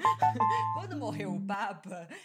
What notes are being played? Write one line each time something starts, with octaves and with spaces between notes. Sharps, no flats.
A2 A5 C6
A2 F#5 A5
A2 A5 C6
A2
A2
D4
D#3
G3